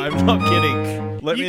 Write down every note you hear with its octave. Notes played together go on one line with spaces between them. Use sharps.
F#2 C#3 C#6
G#2 D#3 D#6
G#2 D#3